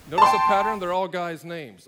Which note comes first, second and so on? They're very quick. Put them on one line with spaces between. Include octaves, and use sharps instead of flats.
A5 C6 G5